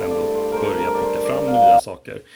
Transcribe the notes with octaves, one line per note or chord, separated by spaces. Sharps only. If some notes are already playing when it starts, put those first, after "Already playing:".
Already playing: G2 D3 A3 E4 C5
D5
C5
A#4 C5
A#4
D5
C5
D5
F5